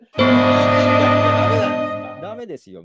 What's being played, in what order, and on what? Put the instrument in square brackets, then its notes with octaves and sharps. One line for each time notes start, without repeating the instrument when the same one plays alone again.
[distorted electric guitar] G#2 E4 [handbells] B3 C5 [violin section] D4 [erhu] D#5